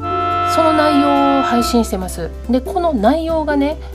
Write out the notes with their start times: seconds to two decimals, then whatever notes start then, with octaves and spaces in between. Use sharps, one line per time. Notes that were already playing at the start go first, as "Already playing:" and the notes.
0.02 F4 E6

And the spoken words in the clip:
その内容を配信してます。でこの内容がね